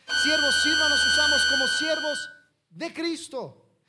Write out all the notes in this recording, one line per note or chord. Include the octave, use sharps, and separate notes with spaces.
F#6 G6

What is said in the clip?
Siervos, sirvan a sus amos como siervos de Cristo.